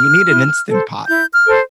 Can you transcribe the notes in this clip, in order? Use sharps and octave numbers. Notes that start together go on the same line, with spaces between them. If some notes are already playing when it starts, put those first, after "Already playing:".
Already playing: F6
E4
A4 C5
E4 G6
F6
A4 C5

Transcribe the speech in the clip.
You need an instant pot.